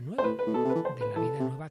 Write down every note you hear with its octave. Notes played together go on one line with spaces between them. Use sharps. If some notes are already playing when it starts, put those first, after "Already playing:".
C5
A2 B4
B4
A2
B2 A4
C3
B4
E3
C5
B4
E3 A4
C3